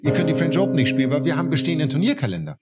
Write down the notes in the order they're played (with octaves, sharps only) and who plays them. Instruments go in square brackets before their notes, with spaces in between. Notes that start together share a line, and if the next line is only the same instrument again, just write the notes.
[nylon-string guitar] C3 G#3 A#3 C4 D4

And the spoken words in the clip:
Ihr könnt die French Open nicht spielen, weil wir haben bestehenden Turnierkalender.